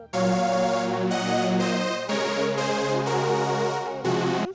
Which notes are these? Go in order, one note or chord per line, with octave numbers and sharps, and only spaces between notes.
A#2 F#3 C#5 F5
D#5 F#5
C5 D#5
C#3 G#3 A#4 C#5
G#4 C5
F#4 A#4
C3 F3 G#3 F#4